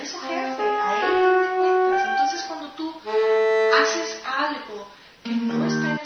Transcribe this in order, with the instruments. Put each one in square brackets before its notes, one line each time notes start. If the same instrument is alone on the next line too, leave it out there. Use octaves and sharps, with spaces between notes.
[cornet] C4
G#4
F#4
F#4
G5
[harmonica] A3
[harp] A#3
D#2
G6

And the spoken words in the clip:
es su jefe, a Él le rinde cuentas. Entonces cuando tú haces algo que no está en la